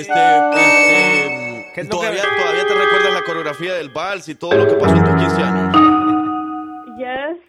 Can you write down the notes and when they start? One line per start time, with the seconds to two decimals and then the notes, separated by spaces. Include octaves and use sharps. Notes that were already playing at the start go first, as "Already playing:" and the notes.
0.10 D4 F#5
0.53 D#4 C#7 E7
0.92 F#3
2.23 G4 G#4
4.51 A2 G4 G#4 C#5
4.84 F#2 E3
5.74 D#4 F#5 D#6